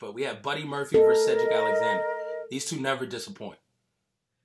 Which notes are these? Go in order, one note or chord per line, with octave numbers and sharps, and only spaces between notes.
A4 A#4 D#5